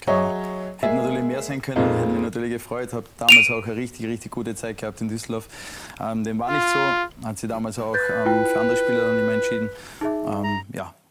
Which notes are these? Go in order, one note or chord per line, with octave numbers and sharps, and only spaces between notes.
F#3 G#4 C#5 D#5 E5
G#3 A#3 G#4 E5
F2 A#2 G#3 C4 D#4 F4
D7 D#7 F7
F4
B4 G6 A6
E4 F4 G5
D#4 G#4 E5
A#5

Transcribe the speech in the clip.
Genau. Hätte natürlich mehr sein können, hätte mich natürlich gefreut. Habe damals auch eine richtig, richtig gute Zeit gehabt in Düsseldorf. Ähm, dem war nicht so. Hat sie damals auch ähm, für andere Spieler dann immer entschieden. Ähm, ja,